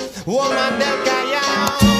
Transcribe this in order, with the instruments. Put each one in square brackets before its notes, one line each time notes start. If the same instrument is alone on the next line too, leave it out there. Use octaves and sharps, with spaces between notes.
[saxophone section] A#3 C#4 [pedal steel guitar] D#5 E5
[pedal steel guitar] A3 F#4 G#5
[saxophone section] F3 G#3 G4 [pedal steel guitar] A4 C#6 E6
[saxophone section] G3 B3 C#4 [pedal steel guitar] E4 D5 A5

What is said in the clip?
Woman del Callao.